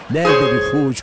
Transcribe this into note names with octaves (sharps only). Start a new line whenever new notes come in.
G#4 C5 C#5